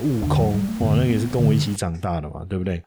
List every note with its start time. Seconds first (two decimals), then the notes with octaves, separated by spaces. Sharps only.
0.22 E2 D3 D4
0.41 F#3
0.54 G3
0.68 A3
0.80 F#2 D3 B3
0.96 A3
1.10 B3
1.39 G2 D3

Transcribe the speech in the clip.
悟空哇，那个也是跟我一起长大的嘛，对不对？